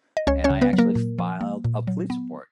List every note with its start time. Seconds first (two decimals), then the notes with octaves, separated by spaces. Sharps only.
0.17 D#5
0.27 C#2 C#4 C#5
0.44 C#4 C#5
0.50 C#3
0.61 B3 B4
0.73 F#3
0.78 A#3 A#4
0.95 A#2
1.19 F3
1.41 A#3
1.65 A#2
1.87 F#3
2.10 B3